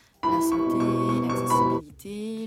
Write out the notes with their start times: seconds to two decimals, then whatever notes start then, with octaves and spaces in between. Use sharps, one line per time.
0.23 E4 B5
0.52 C#6
0.66 B2
0.80 C#6
1.09 B2 C#6
1.30 C#6
1.50 E4 B5